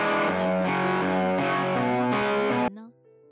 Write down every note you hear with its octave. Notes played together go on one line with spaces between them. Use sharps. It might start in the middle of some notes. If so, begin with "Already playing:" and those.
Already playing: E3 G#3 D4
F#2
C#3 F#3
F#2
C#3 F#3
B2
G#3 C#4 G#4
B2